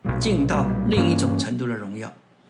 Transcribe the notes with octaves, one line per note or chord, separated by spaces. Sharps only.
B1 A#2 G3
B1 A#2 G3
G2 E3 A#3 C#4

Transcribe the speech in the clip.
进到另一种程度的荣耀，